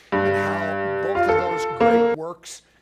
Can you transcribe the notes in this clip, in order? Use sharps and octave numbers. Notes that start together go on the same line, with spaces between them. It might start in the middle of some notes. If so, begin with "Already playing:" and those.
G2
F4
A4
A#3